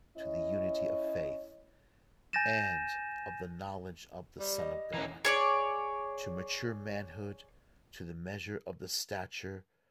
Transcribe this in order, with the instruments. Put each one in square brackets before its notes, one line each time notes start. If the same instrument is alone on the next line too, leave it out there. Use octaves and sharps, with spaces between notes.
[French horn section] C#4 E4 C#5 D#5
[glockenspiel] G#5 G6 A6 A#6 D#7 E7
[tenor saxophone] G3
[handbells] D#5
[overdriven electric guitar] E3 C#4 [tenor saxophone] A#4
[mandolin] G#4 C#5 D5